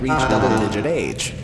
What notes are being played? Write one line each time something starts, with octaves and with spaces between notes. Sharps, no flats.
D#3
C3
A2
G2
A2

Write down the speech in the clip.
reached double digit age.